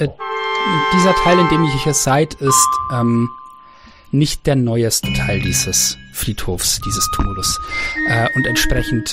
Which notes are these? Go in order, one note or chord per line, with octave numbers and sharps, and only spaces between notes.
G4 A4 C6
C6 D6
G#1 C3 G3 C#7 D#7 F#7
G#6
D#6
C7
D#4 A#6
G#6